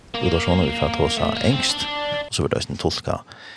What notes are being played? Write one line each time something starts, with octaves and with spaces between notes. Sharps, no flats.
A#3
A3
A#3
C4
D4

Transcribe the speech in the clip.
Udarsson, vi får ta oss engst, og så vil det også tolka